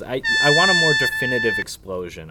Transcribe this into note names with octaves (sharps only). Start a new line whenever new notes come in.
A5
A5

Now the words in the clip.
I I want a more definitive explosion.